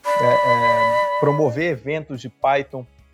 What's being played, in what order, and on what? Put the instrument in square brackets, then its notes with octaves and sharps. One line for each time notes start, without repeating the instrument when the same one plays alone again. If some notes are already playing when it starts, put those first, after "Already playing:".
[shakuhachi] D5 [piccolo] B5